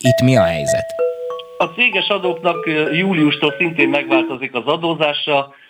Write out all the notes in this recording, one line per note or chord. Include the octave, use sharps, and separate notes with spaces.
E5
E5
E5
B4
C#6
C#6
A5
B4
A4
C#5
A4
C#5
E4
E4